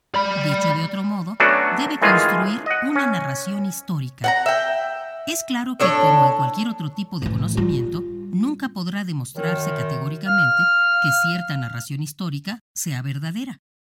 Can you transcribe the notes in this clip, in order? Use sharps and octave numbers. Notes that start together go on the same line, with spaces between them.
D5 B5
F#3 A3 B3 C#4 D4 F#4
A2 D#3 E3 G#3 F4 G#4
D#5 F#5
C#4
F#5 G5 A#5
E5 G5
A2 D4 A4 C#5
A2 E3
G3 F4
F#2 D#3
F5 F6